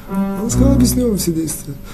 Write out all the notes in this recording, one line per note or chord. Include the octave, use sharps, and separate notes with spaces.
G3
B1 B2